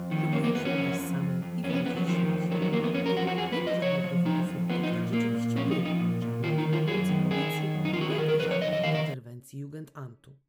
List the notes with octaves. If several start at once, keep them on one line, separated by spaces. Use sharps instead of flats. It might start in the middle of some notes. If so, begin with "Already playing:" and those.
Already playing: F2
D#3
F2 A#3
A#3
F2 B3
C#4
F2
F2
F2
F2
F2 C#4
B3
C#4
F2 B3
F#3
D#3 F3
F2
D#3 F#3
F#3
F2 A#3
B3
F2 C#4
A#4
F3 F#4
F#4
F2 G#4
B4
F3
D#5
F3 C#5
F3
F3 D#4
F2
F3 B3
D#4
A#2
A#2 A#3
A#2
F3 C#4
D#4
F3
D#4
A#2
A#2
D#3 F4
D#4
D#3
F4
F#2 G#4
D#3
D#3 G#4
D#3
F#2
D#4
F4
D#3 F#4
G#4
D#3 A#4
A#4
F2 B4
C#5
F2 D#5
D#5
D#3 F5
D#5